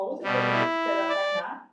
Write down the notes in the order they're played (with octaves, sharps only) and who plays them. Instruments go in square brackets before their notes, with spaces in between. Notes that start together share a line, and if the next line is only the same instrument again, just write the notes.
[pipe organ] B2 G3
E4
D5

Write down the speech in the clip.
outra pergunta aqui que é da Tainá,